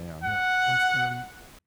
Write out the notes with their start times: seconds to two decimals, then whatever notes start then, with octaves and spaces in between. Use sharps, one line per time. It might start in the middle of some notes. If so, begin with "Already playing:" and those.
0.24 F#5